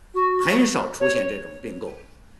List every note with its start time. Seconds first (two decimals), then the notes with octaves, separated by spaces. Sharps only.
0.14 F#4
1.00 C#5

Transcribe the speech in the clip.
很少出现这种并购。